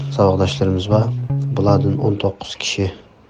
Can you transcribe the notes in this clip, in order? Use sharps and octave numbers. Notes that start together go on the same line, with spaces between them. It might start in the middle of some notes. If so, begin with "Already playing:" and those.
Already playing: C#3
B2
C#3
C#3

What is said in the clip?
saboqdoshlarimiz bor bulardan 19 kishi